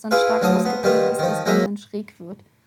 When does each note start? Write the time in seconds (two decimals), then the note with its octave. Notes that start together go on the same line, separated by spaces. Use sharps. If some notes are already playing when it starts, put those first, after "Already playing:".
0.11 E4 F4 G#4 B4 F5
0.42 D2 F#3 F4 A5 D#6
0.65 B3
0.83 D#3 G3 A#3 B3 F4
1.19 D#3 F3
1.46 F#3 G#3 A#3 D#4 D#5 E5